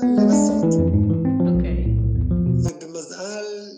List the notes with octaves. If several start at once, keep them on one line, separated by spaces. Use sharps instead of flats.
B3
G#3
D4
A3
E3
F2
G#2
E3
C4
F3
B1
B1
A2
B1
E2
F3
B2